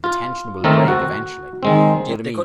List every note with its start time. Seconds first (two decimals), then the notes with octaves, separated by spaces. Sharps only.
0.04 F4
0.64 D#3 A3 C4 D#4 A4 A#4
0.88 F#4
1.63 D#3 G#3 C4